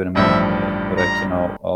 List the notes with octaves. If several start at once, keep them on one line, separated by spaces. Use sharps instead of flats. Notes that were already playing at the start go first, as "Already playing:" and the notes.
A1 G2 F3 E5
A#5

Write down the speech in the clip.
verið með uh, rekkin á, á